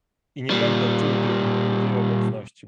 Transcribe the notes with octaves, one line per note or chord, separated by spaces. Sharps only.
A#2 G3